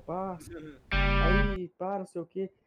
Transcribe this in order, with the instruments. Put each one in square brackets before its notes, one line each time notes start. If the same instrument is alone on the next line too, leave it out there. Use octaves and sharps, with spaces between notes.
[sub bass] F#1 [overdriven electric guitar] G3